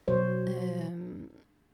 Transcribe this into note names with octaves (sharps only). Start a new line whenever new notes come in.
B2 F#3 C5 C#5